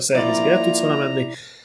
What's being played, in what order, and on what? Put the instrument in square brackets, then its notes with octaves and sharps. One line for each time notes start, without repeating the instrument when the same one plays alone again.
[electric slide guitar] F3 A#3 F4 [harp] E4 [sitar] D5 [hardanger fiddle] A#5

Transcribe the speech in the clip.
szervizig el tudsz vele menni.